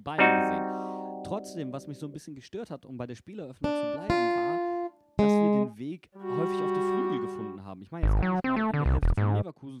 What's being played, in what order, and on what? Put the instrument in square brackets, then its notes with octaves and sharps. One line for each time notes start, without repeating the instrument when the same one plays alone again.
[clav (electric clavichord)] G3 C4 D#4 F#4
[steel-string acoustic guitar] D4
F4
G#3
[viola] G3 F#4
[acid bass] G#1
F#3
C4
A3
D3
C2
E1
G#2